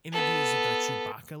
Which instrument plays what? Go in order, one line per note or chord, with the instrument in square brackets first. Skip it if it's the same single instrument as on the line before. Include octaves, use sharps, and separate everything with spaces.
[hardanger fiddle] B3 A4